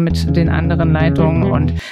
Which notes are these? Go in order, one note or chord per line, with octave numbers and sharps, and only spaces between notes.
E2
C#3
E2
C#3
E2
C#3
E2 G3
B2
G3
E2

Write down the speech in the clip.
mit den anderen Leitungen und